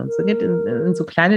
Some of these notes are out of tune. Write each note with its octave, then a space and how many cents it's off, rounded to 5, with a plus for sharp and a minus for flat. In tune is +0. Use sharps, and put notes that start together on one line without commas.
A#4 -10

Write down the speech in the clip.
und so, geht in, in so kleine